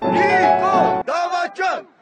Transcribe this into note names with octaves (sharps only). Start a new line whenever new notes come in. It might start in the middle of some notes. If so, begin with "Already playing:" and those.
A2 F#3 C#4 A5
G#5
F#5
E5 G#5
A2 F#3 C#4 F#5 A5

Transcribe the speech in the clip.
Նիկոլ Դավաճան,